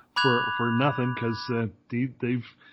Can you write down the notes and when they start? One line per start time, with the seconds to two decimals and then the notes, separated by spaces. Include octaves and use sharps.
0.16 B5 D6 F#6 G#6 F7